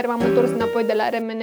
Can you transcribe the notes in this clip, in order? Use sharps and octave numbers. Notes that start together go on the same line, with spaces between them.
E3 G3 C#4 G4
A#4